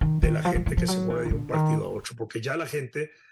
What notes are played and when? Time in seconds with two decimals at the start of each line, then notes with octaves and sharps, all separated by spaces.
0.01 D#3
0.23 D#3
0.45 F3
0.55 F3
0.66 E3
0.77 F3
0.88 F#3
1.10 E3
1.25 D#3
1.31 D3
1.53 D#3